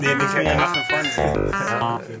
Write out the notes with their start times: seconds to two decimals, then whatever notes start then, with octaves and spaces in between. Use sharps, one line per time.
0.06 B3
0.20 G3
0.46 D#2
0.59 F3
0.74 F#5
0.90 F#4
1.04 F5
1.18 D2
1.35 G1
1.53 G3
1.67 G#3
1.81 A#2